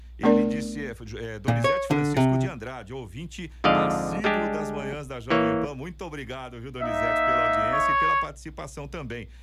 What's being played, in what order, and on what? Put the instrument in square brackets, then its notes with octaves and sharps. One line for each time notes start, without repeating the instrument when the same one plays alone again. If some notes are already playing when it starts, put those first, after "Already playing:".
[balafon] A3 B3 D4 A#4 D5
[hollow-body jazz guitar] A#2
C#5
D3
C3
[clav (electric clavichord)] F2 G#2 D3 D5 D#5 F5
G3 G#3 D4 G4
E3 A#3 C#5
[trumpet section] A#3 D#4 E5
[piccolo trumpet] C#5